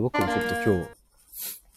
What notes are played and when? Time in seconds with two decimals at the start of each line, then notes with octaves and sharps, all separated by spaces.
0.14 D4
0.21 F4
0.27 A#3